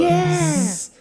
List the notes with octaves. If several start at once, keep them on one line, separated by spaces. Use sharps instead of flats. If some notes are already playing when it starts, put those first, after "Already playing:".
E3
D#3
D#3
F#3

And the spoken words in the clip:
Yes!